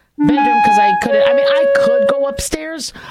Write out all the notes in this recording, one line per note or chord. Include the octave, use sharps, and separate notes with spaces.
D4
G#5
C#5